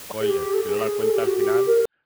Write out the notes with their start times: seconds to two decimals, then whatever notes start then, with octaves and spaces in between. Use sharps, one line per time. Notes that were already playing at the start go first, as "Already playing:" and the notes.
0.20 G#4
0.29 G4
0.54 A4
0.65 G#4
1.01 A4
1.14 G4
1.25 F#4
1.38 G4
1.67 A#4